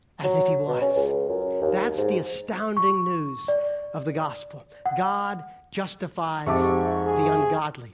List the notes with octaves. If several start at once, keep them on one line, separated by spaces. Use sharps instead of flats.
F#3
B2
C#4
C#2
F#2
D#2
G#2
C#6
D5
F#5
F2 G#2 G4 E5 A5 C#6 D6
G#4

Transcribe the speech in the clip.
as if he was. That's the astounding news of the gospel. God justifies the ungodly.